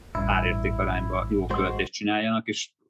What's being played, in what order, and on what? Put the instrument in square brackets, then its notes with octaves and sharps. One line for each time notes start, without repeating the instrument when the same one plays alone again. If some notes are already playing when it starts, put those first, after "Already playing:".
[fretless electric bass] A1 G2 [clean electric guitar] E4
[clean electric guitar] G#3 F#4 C5